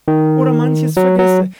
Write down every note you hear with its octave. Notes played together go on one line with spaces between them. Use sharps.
D#3
F#3
F#3